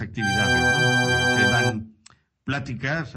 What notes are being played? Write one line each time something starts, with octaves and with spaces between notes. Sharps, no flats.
B2 G5 G6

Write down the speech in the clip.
actividades, ¿no? Eh, se dan pláticas